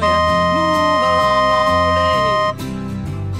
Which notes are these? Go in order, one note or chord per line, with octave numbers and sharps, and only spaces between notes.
D#5 C6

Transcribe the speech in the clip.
you move along all day.